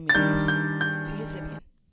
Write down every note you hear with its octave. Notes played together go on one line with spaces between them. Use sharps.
A6
D#3 G3 D4 G6
G6
G6